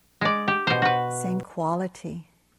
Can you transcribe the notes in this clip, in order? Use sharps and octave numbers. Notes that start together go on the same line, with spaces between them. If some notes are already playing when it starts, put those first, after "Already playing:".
G#3 D5
G4
B2 C5
F#4 B4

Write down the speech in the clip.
the same quality